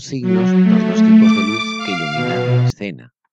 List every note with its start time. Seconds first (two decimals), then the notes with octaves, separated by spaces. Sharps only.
0.21 F#3
0.63 A3
1.20 D6
1.77 F5
2.15 B2